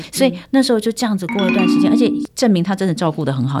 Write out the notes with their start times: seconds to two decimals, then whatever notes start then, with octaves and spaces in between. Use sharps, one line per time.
1.29 A#3
1.39 F#4
1.49 C4
1.59 D4